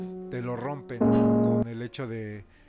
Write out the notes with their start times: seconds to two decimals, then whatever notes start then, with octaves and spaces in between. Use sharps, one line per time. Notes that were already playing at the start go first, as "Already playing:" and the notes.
Already playing: F#3
1.01 A#2 G#3 C#4